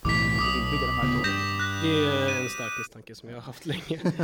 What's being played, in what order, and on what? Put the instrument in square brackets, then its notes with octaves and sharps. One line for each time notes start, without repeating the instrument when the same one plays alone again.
[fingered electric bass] B1 A2 E3 [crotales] D6 B6
[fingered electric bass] B1 [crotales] D6 D#6
[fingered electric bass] D1 C#3 B3
[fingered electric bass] G2 [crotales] G6 A#6 E7
[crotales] F#6 A#6
D#7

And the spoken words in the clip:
att de inte vill bygga de här tågen. Liksom. Det är en stark misstanke som jag har haft länge.